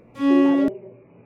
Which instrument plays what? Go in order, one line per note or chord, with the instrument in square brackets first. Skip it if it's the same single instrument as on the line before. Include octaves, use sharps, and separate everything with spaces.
[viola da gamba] C#4